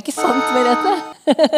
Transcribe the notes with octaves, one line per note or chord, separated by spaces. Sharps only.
D#4 A4 F#5 D#6